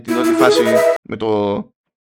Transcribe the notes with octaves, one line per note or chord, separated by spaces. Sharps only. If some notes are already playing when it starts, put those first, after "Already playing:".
E4
E4
G#4
B4
D#5
E5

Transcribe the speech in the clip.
την όλη φάση με το